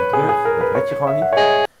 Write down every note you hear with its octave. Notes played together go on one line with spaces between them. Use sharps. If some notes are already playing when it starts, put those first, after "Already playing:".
Already playing: B4 C#5
G#4
G#4
A#4
B4
C#5
E5
F#5
C#5
G#4 D#5